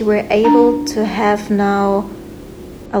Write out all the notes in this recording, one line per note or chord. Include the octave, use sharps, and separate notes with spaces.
D4 A#5